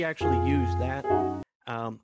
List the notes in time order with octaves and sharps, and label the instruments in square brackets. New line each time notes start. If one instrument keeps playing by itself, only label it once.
[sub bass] F2 [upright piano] F4 G#4
[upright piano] G#4
[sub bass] F#2 [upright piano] D#4 F#4